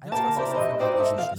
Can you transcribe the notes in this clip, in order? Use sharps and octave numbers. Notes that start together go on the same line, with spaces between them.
A#3 G4 A#4 A5
E4 A#4 C5 D5
G2 D#5 E5
D#4 F#4 C5 D5 G5 A#5
A4 E5
F5